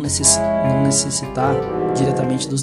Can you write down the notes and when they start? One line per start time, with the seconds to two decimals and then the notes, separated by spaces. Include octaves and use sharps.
0.20 G#3 C#4 E4
1.39 F3 B3 G4 A4 D5
1.62 E2 G#2 B2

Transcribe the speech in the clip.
necess não necessitar diretamente dos